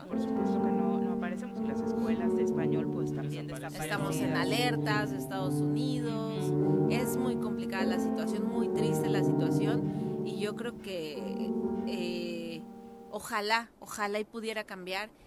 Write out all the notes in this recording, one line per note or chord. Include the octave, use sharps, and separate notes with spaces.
A3 C4
G3 A#3
G3 A#3
A3
A#3
A3
A#3
A3
A#3
A3
A#3
F#3 A3
D3 F#3
D3 F#3
C3 D#3
C3 D#3
D3
D3
C3
C3
D3
D3 F#3
F#3
D#3 G3
A3
A#3
F#3 A3
A3 C4
G3 A#3
F#3 A3
D#3 G3
D3 F#3
C3 D#3
D#3
D3 F#3
D#3 G3
F#3 A3
G3 A#3
F#3 A3
G3 A#3